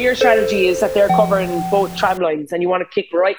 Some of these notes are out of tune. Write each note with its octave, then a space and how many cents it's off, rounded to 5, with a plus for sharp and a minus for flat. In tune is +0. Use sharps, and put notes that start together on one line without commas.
A4 +0 C5 +0
F3 +0 F#5 +45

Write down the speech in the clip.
your strategy is that they're covering both tram lines and you want to kick right